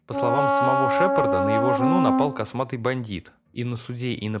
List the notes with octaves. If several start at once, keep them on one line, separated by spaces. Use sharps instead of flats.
C#4
C4